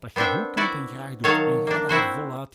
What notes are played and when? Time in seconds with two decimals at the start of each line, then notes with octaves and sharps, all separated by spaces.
0.16 B3 C4 D4 E5 G5
0.57 E4 F#4 D5
1.24 D#3 F#3 C#5 F5 A5
1.67 A#3 D4
1.89 C4 E4 F#4 C5